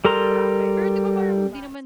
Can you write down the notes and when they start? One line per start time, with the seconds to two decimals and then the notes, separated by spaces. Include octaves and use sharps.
0.05 G3 A4 A#4 A#5 C6